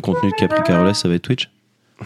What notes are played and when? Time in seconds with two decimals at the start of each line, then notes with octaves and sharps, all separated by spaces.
0.11 B4
0.29 A4
0.48 D#4
0.60 E4
0.71 D#4